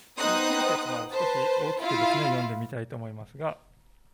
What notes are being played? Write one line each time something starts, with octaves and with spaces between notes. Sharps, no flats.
B3 D#4 C5 G5 D#6 F#6
B4 C5 A5
E4 F4 F5